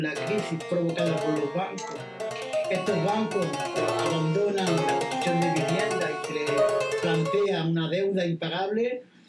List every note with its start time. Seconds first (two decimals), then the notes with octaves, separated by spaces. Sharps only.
0.15 C3 F3 A3 A#3
0.27 A3
0.38 A#3
0.60 A#3
0.89 F4
0.98 D#4
1.06 C#3 A3 C#4
1.17 A#3
1.21 A3
1.36 A#3
1.96 C3 D#3 F#3
2.20 A3
2.31 A#3
2.42 C4
2.53 D#4
2.64 F4
2.75 F#4
2.86 A2 A3 A#4
3.08 A#4
3.31 F#4
3.42 C#4
3.53 C#4
3.60 F#4
3.65 F4
3.76 A#2 F3 A3 F#4
3.88 A4
3.99 A#4
4.06 C5
4.10 A#4
4.58 A#4
4.67 C#3 F3 A3 A4
4.77 C#4
4.89 A#3
5.01 A#3
5.11 C4
5.21 A#3
5.27 C4
5.42 C#4
5.56 C#3 A3 C#4
5.68 F4
5.79 F4
5.91 F#4
6.01 F#4
6.24 A#4
6.47 C#3 F#3 A3 C#5
6.58 D#5
6.69 C#5
6.80 C5
6.92 A4
6.98 C5
7.03 A#4
7.14 C5
7.25 C#5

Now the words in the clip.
la crisis provocada por los bancos, estos bancos abandonan la construcción de viviendas y se les plantea una deuda impagable,